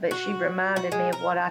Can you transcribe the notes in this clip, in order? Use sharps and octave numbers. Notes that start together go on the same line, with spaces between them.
F#4
F#4
G#3
A#4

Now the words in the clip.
But she reminded me of what I